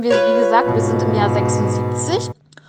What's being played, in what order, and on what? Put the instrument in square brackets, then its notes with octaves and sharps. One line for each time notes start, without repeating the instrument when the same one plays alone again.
[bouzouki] F4 B4 C#5
[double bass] G#2 B2